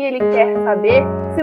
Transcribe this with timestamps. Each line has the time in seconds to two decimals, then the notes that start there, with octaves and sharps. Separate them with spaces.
0.20 G#3
0.55 G#3
0.89 F#2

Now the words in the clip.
ele quer saber. Se